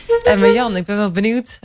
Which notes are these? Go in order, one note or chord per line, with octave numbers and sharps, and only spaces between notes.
A#4
B4
A#4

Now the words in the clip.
Uh, maar Jan, ik ben wel benieuwd.